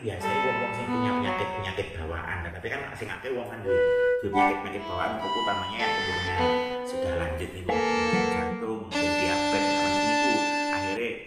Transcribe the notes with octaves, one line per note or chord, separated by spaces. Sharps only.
G3 A4
B3
F#3
B4
D4 G4 F#5 B5
E4
B5
A4
B3
C4
A#3 A4 B4 F5 G#5
F#3 B4 F#5
D4 A5